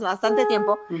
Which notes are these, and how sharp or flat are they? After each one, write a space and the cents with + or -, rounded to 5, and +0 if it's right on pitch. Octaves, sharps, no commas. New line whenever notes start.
G#4 +25